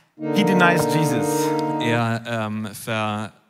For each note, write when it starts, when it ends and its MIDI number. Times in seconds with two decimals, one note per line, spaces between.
0.20 1.95 50
0.20 1.95 58
0.20 1.95 63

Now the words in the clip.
He denies Jesus. Er ähm, ver,